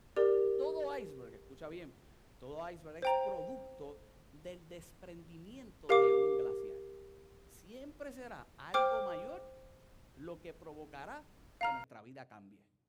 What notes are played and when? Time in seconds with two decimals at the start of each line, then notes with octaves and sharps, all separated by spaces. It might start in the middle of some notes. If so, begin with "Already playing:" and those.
0.16 G4 A#4 D5
3.02 C5 G5 A#5
5.89 G4 A#4 F5 D6
8.74 C5 G5 D6 F6
11.61 F5 A#5 F6